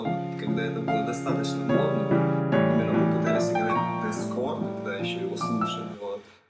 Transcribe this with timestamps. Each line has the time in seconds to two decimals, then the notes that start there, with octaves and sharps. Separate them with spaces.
0.05 C#3 F3 F5
0.47 C#3 F3
0.88 C#3 F3 F5
1.28 C#3 F3
1.69 C#3 E3 G3 C#5
2.11 C#3 E3 G3
2.52 A2 E3 G3 C#5
2.93 A2 E3 G3
3.26 E5
3.35 A#2 F3 D5
3.55 G5
3.70 C#6
3.75 A#2 F3 A#5
4.17 A2 G3
4.58 A2 G3
4.99 A#2 F3
5.40 A#2 F3 D6
5.61 E6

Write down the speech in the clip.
вот, когда это было достаточно модно, вот, именно мы пытались играть дескор, когда еще его слушали, вот,